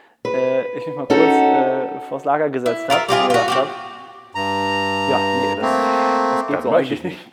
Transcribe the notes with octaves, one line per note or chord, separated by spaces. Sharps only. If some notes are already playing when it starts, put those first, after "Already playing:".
B4
C#4 D#4 F#4 A4
E4
F4 A#4 D5 E5
G3 C4 F4 G#4
F4 F#4
C4 F#4 G4
G2 A#5
A3 A#3 C4